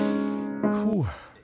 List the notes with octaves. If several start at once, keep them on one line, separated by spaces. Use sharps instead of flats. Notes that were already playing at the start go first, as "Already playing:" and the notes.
Already playing: G#3 C#4 D#4
G#3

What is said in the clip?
Puh,